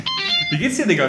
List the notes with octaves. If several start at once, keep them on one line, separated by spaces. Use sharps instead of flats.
C6
G4
F5